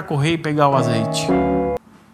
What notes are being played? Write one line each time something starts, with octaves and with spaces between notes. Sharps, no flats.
D#3 C#4 E5
D2 F#3 C#4 F#4 B4 F5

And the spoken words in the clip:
correr e pegar o azeite.